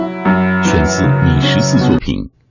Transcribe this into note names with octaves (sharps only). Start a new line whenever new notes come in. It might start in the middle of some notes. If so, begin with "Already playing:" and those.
Already playing: F#3 E4
F#2
E3
C#3
C#4
B2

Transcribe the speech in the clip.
选自米十四作品